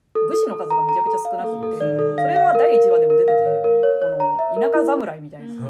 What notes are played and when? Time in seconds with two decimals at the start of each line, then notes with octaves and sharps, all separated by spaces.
0.15 A4
0.33 A4
0.52 A4
0.70 A#5
0.89 A#5
1.07 A4
1.25 F5
1.44 A4
1.63 A4
1.80 D5
1.99 A4
2.18 F5
2.36 F5
2.55 A#4
2.73 A#4
2.91 A#4
3.10 A#4
3.28 F5
3.46 C#5
3.64 A#4
3.83 C#5
4.02 C#5
4.20 A#5
4.39 E5
4.56 A#4
4.75 E4